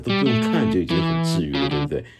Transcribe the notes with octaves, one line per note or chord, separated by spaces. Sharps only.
G3
A3
E3
C#3
D3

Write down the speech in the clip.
都不用看就已经很治愈了，对不对？